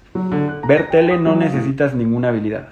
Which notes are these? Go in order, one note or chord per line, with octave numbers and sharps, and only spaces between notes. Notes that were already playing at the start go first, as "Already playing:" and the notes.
F#3
D3
F#6
A#5
A#6
G5
D#6
F#3
F5
A2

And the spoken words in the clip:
Ver tele no necesitas ninguna habilidad.